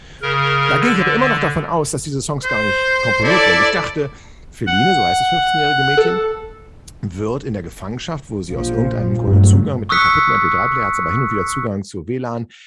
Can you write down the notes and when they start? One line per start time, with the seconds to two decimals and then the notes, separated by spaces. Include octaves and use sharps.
0.22 C#3 A#4
0.80 D3
2.44 C5
3.24 E4 A4 D5
4.67 F#5
5.97 A4
8.49 A#1 F3
9.28 G2 A#2 F#3 A3
9.89 C#6 D#6 E6 F#6 B6 C#7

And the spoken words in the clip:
Da ging ich aber immer noch davon aus, dass diese Songs gar nicht komponiert werden. Ich dachte, Feline, so heißt das 15-jährige Mädchen, wird in der Gefangenschaft, wo sie aus irgendeinem Grunde Zugang mit einem kaputten MP3-Player hat, aber hin und wieder Zugang zu WLAN,